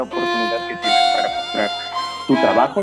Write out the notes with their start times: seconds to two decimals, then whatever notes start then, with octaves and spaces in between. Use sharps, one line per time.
0.12 F4
0.83 F5 F#5
1.33 F5
1.94 C6
2.32 E4 G#5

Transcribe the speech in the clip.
oportunidad que tienes para mostrar tu trabajo,